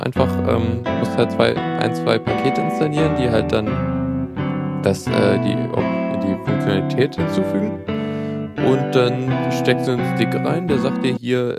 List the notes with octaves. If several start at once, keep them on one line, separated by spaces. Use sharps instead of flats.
F#2 F#3 B3
G2 F#3 A3 C4 E4
E3 B3 F#4
A2 G3 B3 F#4
E2 D3 G3 D4 F#4
E2 C3 F#3 C4
G2 D3 F#3 C4
B2 A3 E4
A2 F#3 C4 E4
D3 F#3 C4 E4
G2 E3 G3 D4
G2 D3 A3
D3 G3 B3
C3 E3 B3 E4
C3 F#3 C4 F#4
A2 F#3 B3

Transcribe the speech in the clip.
einfach, ähm, musst halt zwei, ein, zwei Pakete installieren, die halt dann das, äh, die, ob, die Funktionalität hinzufügen. Und dann steckst du einen Stick rein, der sagt dir hier